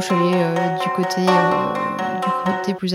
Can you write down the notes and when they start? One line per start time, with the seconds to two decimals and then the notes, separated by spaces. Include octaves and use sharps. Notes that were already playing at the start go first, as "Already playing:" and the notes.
Already playing: F#3
0.10 C4
0.33 F#3
0.56 F#3
0.80 C4
1.03 F#3
1.27 F#3 D4 F#4
1.51 C4
1.75 C4
1.99 F#3
2.22 C4
2.46 F#3